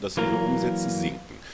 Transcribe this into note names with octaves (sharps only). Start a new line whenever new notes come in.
E3 F#3 A#3 A#4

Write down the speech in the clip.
dass ihre Umsätze sinken.